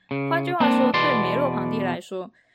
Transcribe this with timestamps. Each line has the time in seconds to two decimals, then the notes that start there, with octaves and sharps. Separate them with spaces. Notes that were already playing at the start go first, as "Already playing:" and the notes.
0.11 C#3
0.60 A#3 C4 D4
0.94 E2 B2 D5 C6